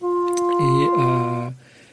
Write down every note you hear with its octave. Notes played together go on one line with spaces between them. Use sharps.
F4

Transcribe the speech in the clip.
et euh,